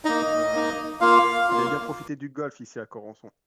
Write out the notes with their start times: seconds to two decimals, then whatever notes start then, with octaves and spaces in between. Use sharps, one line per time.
0.05 A#3 D#4 D#5
0.53 A#3 D#4
1.01 A#3 F4 F5
1.49 A#3 F4